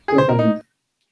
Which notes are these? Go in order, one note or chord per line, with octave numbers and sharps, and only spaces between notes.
G#4
C5
A#4
D#4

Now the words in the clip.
Totalmente.